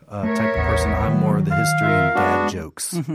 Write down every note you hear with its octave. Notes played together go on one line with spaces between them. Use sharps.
A3 A#4 C#5 E5
A1 D#2 B3
D#3 F#3
F5
F4 A#4 E5
G#3 B3 D4 F#4